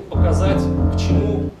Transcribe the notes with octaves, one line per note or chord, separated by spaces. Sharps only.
F1
F2 D3
F1
F2 D3